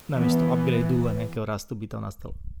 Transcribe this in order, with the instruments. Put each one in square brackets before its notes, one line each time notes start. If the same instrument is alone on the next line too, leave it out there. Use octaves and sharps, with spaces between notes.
[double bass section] E3 B3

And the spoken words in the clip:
Namiesto upgradeu a nejakého rastu by tam nastal